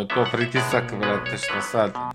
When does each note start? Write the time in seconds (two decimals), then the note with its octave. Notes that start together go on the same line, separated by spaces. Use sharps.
0.10 D3 F#3 B3 E5
0.26 F#5
0.41 E5
0.56 A2 G#3 B3 D5
0.72 C#5
1.03 C#3 G#3 B3 B4
1.26 C#5
1.43 C#5
1.48 D3 F#3 B3 B4
1.95 B2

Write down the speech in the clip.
je to pritisak, ovaj. brate, šta sad?